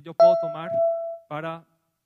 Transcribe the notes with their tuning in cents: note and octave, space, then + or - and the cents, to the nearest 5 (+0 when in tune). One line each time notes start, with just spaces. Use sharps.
E5 +20